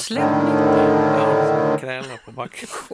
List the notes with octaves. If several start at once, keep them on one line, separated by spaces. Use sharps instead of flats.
A2 D3 D#3